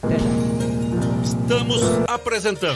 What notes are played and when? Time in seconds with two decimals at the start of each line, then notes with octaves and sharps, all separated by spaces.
0.03 C2 A#2 F3 G#3 A#3
0.92 C2 A#2 F3
1.77 A#3
1.81 A#2 F3 A3 B3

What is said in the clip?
Até já. Estamos apresentando.